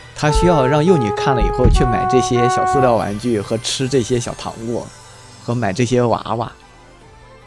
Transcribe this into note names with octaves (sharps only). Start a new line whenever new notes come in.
A4
G#4
G#4
F#4
F#4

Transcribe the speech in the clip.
它需要让幼女看了以后去买这些小塑料玩具和吃这些小糖果和买这些娃娃，